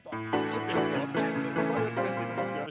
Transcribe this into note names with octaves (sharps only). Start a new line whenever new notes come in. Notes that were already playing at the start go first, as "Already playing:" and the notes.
A2
E3 A3 D4 F#4
A2
E3 A3 D4 F#4
C#3
E3 A3 C#4
C#3
E3 A3 C#4
A#2
G3 C4 F4
A#2
G3 C4 F4